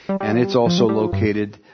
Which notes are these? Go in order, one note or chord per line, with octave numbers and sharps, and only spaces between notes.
G3
G3
F3
G3
F3
G3
G3
F3
G2